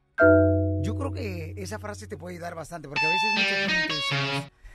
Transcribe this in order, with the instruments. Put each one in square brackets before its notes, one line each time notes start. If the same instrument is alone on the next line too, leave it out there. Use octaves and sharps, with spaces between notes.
[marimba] F#2 D#4 B4 E5 F6 G6
[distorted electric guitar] A5
G3
D#4
C#5
C#3